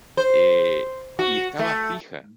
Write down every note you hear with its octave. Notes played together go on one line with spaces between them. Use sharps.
C5
F#4
A3